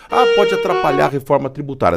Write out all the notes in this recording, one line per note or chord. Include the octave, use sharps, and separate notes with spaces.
A#4
F#4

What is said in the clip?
Ah, pode atrapalhar a reforma tributária.